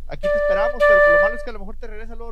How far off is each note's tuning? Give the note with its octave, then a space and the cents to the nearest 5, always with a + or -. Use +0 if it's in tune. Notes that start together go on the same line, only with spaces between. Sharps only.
D5 +0
D5 +0